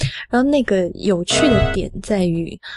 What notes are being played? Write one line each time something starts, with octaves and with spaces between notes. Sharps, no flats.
C2 A#3 G#4 D#5 E5 F#5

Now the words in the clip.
然后那个有趣的点在于，